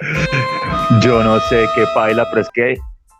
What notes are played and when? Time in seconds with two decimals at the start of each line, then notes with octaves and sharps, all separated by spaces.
0.15 C5 C6
0.71 E5 D#6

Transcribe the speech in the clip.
Yo no sé qué paila, pero es que